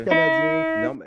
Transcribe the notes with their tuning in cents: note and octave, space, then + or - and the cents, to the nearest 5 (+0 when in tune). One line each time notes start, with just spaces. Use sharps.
E4 -40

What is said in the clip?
de Canadien. Non, mais.